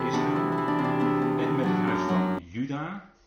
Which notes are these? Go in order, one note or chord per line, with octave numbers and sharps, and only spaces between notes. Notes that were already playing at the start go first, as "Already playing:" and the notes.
Already playing: C3 E3 E4 A4
E2 D4 F#4
E3 E4
E4
E3
D4
C3
D4
E2 E4
E2
E2
F#3 D4 F#4
F#2
F#3